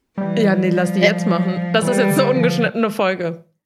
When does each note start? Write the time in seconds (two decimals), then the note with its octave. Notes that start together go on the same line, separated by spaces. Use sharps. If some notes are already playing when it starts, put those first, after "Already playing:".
0.18 E3 G3
0.73 F3
1.82 E3 G3
2.09 D3
2.36 F3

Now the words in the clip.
Ja, nee, lass die Äh. jetzt machen. Das ist jetzt eine ungeschnittene Folge.